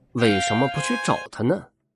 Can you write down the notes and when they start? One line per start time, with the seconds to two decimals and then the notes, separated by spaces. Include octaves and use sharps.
0.19 F5 G5
0.73 C5 G#5